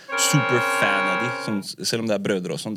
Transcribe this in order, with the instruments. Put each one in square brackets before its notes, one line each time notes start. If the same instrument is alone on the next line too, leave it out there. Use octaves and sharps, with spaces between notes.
[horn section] C#3 C4 A#4 C5 C#5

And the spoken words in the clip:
superfan av de, sånn, selv om det er brødre og sånn.